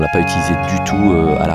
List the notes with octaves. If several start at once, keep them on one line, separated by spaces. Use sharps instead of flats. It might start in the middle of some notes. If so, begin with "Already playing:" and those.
Already playing: F5 G#5
F#2 C#3 F#3
G#5
C#2 C#3 F#3 D#5 F#5
D#5 F#5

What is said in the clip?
l'a pas utilisé du tout euh, à la